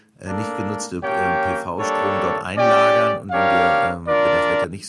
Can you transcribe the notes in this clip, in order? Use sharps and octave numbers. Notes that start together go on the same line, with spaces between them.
A#3 D4 A4
A#3 C#4 G4 C#5 G5
G3 A#3 D4 A4 C#5
C#4 G4 D5 G5
D4 G4 A#4 C#5 F5
D4 F4 A#4 D5